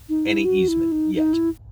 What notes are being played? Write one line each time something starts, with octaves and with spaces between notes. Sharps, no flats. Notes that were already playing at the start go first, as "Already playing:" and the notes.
D#4
E4
F#4
E4
D#4
D#4
E4